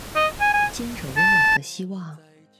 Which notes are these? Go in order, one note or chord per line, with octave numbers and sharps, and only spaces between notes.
D#5
G#5
G#5
A5